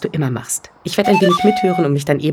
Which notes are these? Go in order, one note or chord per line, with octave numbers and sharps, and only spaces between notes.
F#5
A5
D5
D6
F#5